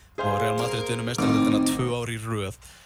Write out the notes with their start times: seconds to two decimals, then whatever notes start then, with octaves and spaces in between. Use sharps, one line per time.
0.18 G#4 C5 F5
0.58 A#3 A#4
1.18 A1 D#3 C4 D#4 D6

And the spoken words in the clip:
og Real Madrid vinnur meistaradeildina tvö ári í röð.